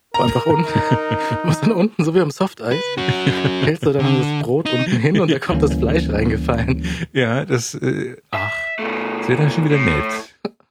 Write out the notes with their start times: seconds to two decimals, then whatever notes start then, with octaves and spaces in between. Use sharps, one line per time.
0.14 A#4 A#5
0.65 D#4
2.72 B4
2.98 C#4 F#4
3.99 D3
4.66 D#4
5.51 D2 E3 G3 A#3 C#4
8.34 E5
8.79 B2 A3
9.71 A2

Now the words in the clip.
Einfach unten, du musst dann unten, so wie am Softeis, hältst du dann das Brot unten hin und da kommt das Fleisch reingefallen. Ja, das, äh, ach, das wäre dann schon wieder nett.